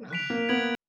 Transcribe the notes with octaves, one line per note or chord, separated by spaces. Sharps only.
F#6 B6 D7 F7
A#3
B3 G#6 D7 F#7